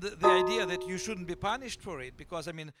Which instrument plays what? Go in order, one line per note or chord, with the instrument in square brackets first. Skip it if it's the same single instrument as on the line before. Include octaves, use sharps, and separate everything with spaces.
[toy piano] F#4 D#5 A5 A#5 D#6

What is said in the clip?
the idea that you shouldn't be punished for it because, I mean,